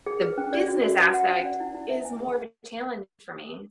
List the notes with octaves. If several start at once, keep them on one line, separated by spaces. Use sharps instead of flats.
G#4
B4
C#4
D5
F#4
F#4
B4
F#5
C#4
D5
E4
E4
E5
G#5
G#4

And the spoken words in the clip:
The business aspect is more of a challenge for me.